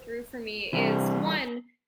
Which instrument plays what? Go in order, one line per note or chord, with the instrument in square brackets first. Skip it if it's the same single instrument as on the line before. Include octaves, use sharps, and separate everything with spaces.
[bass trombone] C3 [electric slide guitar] E3 G3 D4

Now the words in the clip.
through for me is one,